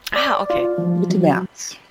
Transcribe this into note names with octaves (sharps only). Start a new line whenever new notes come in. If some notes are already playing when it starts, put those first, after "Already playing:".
D5
F4
F3
F#3